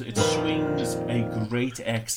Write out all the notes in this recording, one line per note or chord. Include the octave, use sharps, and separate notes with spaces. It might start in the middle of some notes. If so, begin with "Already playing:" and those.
F2 A#2 D#3 F3 B4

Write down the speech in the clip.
it swings a great axe